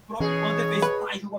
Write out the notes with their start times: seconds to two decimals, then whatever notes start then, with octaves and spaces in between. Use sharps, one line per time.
0.20 B2 E3 C#4 G#4 C#5
0.82 B4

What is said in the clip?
próprio Panther fez, tá, jogou